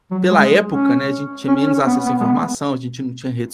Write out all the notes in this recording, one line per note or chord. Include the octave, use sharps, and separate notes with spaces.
F#3
G#3
C#4
C#4
C#4
B3
B3
G#3
B3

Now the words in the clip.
pela época, né, a gente tinha menos acesso à informação, a gente não tinha rede